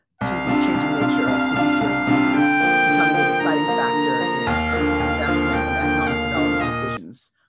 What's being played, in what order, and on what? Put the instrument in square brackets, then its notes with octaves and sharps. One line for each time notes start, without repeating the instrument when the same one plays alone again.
[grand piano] C2 [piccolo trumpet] F5
[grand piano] C3 G3 D4 F4
C2
C3 G3 D4 F4
C2
C3 G3 D4 F4
[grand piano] C2 [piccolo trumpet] F5
[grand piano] C3 G3 D4 F4
[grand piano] D3 [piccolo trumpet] G5
[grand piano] F3 A#3
D3
F3 A#3
[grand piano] D3 [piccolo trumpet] A#5
[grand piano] F3 A#3
D3
F3 A#3
[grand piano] D#2 [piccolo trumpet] F5
[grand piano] D3 F3 A#3
D#2
D3 F3 A#3
[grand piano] D#2 [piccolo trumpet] G5
[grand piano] D3 F3 A#3
[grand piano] D#2 [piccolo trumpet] F5
[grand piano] D3 F3 A#3
[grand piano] A#2 [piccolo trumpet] D#5